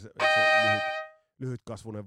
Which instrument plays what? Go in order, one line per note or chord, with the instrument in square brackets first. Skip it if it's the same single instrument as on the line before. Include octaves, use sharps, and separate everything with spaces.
[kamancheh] D#5 G5